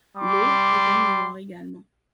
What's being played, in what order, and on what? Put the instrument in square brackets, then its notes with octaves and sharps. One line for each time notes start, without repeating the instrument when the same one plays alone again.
[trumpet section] G3 C6 D6